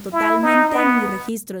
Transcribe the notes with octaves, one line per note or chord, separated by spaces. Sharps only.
E4
D#4
B3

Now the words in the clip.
totalmente en mi registro.